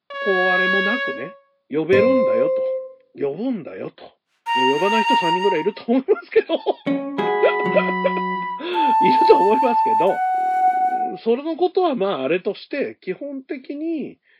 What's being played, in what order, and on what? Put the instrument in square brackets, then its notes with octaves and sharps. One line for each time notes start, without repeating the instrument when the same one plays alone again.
[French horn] C#5
[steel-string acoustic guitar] C5
[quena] A#5
[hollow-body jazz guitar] C#4
[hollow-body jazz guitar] G#3 F#4 G#4 [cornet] B5
[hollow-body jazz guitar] F#3
[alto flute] A5
F#5